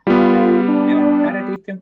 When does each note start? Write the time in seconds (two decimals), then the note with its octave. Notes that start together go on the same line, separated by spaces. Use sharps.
0.07 G3 B3 F4
0.68 D4